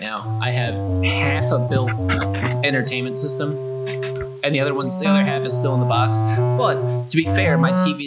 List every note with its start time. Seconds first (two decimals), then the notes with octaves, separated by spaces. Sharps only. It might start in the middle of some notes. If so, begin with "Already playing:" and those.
0.23 A2
0.44 B2
0.66 G2
0.89 F#2
1.10 G2
1.39 B2
1.69 A2
1.98 F#2
2.20 G2
2.42 B2
2.63 D3
2.85 C3
4.60 C3
4.82 F#3
5.04 G3
5.26 C3
5.49 B2
5.92 A2
6.36 B2
6.58 C3
6.79 B2
7.24 G2
7.46 E3
7.67 F#3